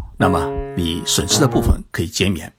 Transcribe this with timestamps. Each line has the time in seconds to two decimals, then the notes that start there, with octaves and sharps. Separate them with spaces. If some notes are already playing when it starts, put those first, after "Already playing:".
0.20 C#3
1.31 G#2
1.35 A#2
1.53 A#2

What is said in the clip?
那么你损失的部分可以减免。